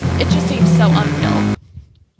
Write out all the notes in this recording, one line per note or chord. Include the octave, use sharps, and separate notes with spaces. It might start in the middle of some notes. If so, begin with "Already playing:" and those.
F1 F2 C#3
F3 G3
E3 F#3
D3
G#1 G#2 D#3